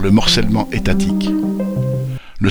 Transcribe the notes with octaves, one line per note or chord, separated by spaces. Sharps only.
F3
F3
C4
C4
G3
G3
D#4
D#4
G3
C5
C3
C3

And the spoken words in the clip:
le morcellement étatique. Le